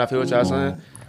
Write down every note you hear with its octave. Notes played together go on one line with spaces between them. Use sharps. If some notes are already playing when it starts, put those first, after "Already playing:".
Already playing: F5
C#3 F3
F#2